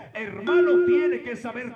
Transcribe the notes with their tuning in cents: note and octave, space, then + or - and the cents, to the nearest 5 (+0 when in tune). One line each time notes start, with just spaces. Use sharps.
F4 +30